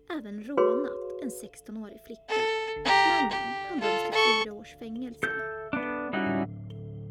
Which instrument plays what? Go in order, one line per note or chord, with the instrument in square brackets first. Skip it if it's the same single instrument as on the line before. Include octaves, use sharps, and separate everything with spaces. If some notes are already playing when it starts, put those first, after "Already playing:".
[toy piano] F#4 G#4 B4 C#5 C6
[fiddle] A4
G4 A#5
G4
F4 A4
A4 C#6
[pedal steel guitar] A4 G6
B3 D4
G3 C#4 D#4 E4 F#4